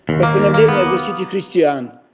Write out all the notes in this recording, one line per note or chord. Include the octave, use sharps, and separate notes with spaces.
D#2
A#3
D#2
A#3
B3